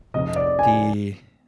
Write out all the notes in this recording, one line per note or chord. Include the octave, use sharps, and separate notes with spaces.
F1 F2 C3 D#5
D5
G#5